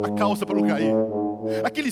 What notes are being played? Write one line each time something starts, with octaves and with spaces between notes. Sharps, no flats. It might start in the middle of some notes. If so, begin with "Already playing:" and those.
Already playing: G#2
G#2
A2
G#2
A2